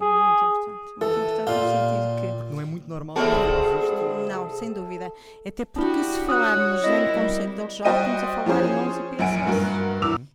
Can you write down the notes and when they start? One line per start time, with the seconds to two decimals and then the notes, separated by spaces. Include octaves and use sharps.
0.01 G#4
1.01 E3 A4
1.47 A#2 F4 G4 F5
3.16 G3 C4 F#4 G#4 A4 E5
5.76 D4 E4 F#4 G4
6.29 F#4 C#5 D#6 F#6
6.84 C4 E4 A#4 D#5
7.14 G3
7.85 G3 F#4 C5 D#5 G5 D#7
8.45 E3 F3 C#4 G#4 C5
9.19 A#1 F#2 F#5 G#5 D7
9.47 G2 F#4 A#4
10.02 E2 D6 E6 F7